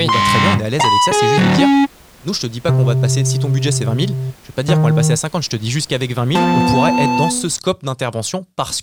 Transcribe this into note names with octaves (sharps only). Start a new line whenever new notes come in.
G2 C6
A#5 B5
G#4
D2 F#3
C#4
C3
D#3
F3 B3 A5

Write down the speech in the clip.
oui. nous va très bien. On est à l'aise avec ça. C'est juste de dire, nous, je te dis pas qu'on va te passer. Si ton budget c'est 20 000, je vais pas dire qu'on va le passer à 50. Je te dis juste qu'avec 20 000, on pourrait être dans ce scope d'intervention parce